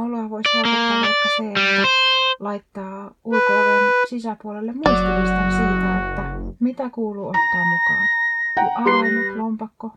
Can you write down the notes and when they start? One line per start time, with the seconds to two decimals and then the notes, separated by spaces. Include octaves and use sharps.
0.46 D5
0.65 A#3
1.04 D5
1.57 G3
1.84 C5
3.32 B4
4.86 F#1 F#3 F#4 D5
7.34 A#5 A#6
8.57 F#5 G5 A#5
8.85 G3 B4 C6 C7
9.04 A#6